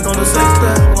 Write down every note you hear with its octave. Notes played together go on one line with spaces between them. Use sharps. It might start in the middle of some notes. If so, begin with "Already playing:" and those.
Already playing: D#2
D#3 G#3 C#4
D#2 D#4
D#3 G#3 C#4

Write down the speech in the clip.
dans le secteur. On